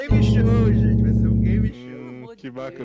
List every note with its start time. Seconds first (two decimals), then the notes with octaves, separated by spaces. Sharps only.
0.11 B1 A2 G#3